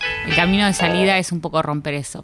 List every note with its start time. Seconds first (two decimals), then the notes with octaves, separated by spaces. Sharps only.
0.01 A4 B4 G#5
0.30 G4 A4 F#5 G5 A5
0.79 B1 F2 C#5